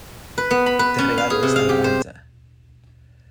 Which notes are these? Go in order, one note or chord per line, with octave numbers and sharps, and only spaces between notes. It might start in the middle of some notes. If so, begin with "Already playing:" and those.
B4
B3
B5
B4
C#4
F5
G#4
C3
F5
G4
C5